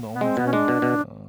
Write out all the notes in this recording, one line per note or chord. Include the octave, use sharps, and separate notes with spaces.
B3
G#3 C4
B2 B3
C#4
G#3 D4
B2
B2